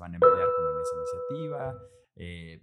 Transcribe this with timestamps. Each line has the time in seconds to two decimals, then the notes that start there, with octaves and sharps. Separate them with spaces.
0.22 B4 E6